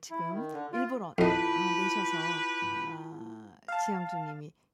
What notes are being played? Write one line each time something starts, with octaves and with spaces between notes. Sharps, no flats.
E4
D#3
D3
F4
F2 E4 F4 G4 B4 D#5 A5
F5 A5